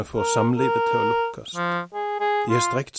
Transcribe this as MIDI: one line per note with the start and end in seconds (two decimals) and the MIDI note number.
0.16 0.46 70
0.57 1.28 70
1.55 1.80 53
1.94 2.16 68
2.20 2.44 68
2.50 2.75 65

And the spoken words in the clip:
å få samlivet til å lukkes. De har strekt